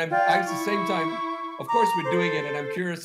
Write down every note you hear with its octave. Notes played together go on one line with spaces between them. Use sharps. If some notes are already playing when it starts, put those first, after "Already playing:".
F4 D5 G5
E4 C#6
A#5 D6
A4 C5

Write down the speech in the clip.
I'm at the same time, of course, we're doing it, and I'm curious